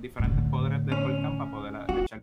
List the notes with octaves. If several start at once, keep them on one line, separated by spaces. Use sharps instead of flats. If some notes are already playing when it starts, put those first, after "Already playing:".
A2 D3
C#4
A#3 F#4